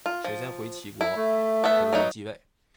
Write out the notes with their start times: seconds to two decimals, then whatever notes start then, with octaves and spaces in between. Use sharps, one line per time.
0.06 F4
0.24 F3
1.01 E4
1.16 A3
1.64 B3 A4 E5
1.93 F#3 B3 D#4